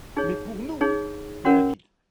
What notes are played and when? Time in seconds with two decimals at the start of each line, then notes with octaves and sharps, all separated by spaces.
0.17 D#4 G#4 C#5
0.81 D#4 G#4 C#5
1.45 C#4 F#4 A#4 C#5 F#5